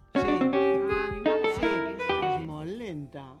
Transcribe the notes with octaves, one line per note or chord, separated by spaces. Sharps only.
C#4 F#4
D4
C4
C#4 G4
G#4
D#4 A4
A4
E4 A#4
B4
G4
F#4